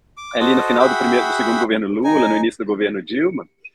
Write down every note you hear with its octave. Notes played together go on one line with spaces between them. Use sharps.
D6
F#4 A4 C5 D#5
F#4 G#4 E5 F#5 G5 B5
D#4 G#5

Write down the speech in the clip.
ali no final do primeiro, do segundo governo Lula, no início do governo Dilma,